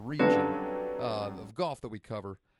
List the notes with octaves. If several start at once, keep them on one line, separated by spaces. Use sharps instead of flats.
D3 F#3 G3 C4 C#4 B4 A#6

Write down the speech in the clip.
region uh, of golf that we cover,